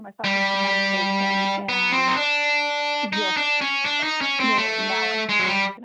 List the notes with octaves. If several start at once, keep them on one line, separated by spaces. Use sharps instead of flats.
G3
B3
C4
D#4
D4
D#4
D4
C#4
D4
D#4
C#4
C4
A3
G#3
F#3
G3